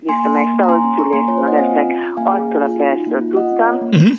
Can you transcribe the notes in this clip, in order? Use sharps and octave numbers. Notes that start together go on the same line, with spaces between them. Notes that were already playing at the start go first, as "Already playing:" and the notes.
A#3 G#5 C6
A#3
A#3
A#3
A#5
C#4 G#5 C6
C#4
C#4 A#5 C#6
A#3 G#5 C6
F4 C#5
C5
A#3 D#5 F#5
C4 F5 G#5
F4
C#4
C#4
A#3 F5 G#5
G#4
A#3
F4
F#4
D#4
A#3
F4
F4 D#5 F#5
C#4
C#4 C#5
A#3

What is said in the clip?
meg, szóval szülésznő leszek. Attól a percről tudtam, uh-huh.